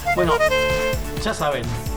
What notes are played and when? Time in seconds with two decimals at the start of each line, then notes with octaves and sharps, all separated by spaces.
0.05 F5
0.17 D#5
0.28 A#4
0.39 D#5
0.50 C5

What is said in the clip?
Bueno, ya saben,